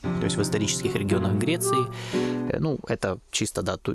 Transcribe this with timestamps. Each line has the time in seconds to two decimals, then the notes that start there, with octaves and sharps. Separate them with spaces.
0.03 D2 C3 F3 D4
0.21 D4
0.38 D#4
0.55 E4
0.82 F#4
1.08 A#2 F#3 A3 F4
1.34 F#4
1.61 G4
2.13 B2 G#3 B3 D4 F#4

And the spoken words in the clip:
то есть в исторических регионах Греции. Э, ну, это чисто, да,